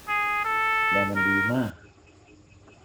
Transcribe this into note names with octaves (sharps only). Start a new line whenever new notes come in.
G#4
A4
A#4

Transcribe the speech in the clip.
และมันดีมาก